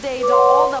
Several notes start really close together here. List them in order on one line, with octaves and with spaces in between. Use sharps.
B4 D6 C#5 C6 F#5